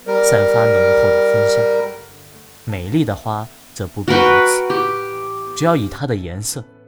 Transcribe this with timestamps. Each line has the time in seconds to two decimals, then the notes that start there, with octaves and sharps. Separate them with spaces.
0.07 G3 A#4
4.08 F#4 A#4 B4 G5
4.70 G4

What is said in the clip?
散发浓厚的芬香。美丽的花则不必如此，只要以它的颜色，